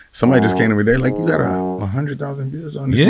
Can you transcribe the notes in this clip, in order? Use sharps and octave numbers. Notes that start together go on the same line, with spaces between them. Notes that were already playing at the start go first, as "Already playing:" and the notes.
F#2
G#2
F#2